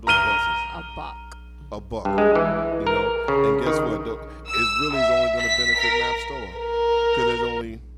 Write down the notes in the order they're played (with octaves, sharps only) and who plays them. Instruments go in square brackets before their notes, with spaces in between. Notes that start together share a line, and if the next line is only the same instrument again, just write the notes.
[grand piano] A#5 F6 D#7 G7
[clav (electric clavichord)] G2
G#3
E3
A#4
C#3
D#3
[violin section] E6
E5
B6
A#4
[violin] A#4